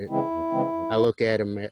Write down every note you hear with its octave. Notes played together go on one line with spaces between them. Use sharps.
C#3 E3 G#3 C4 E4
E2
C#3 E3 G#3 C4
F2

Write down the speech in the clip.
It, I look at him.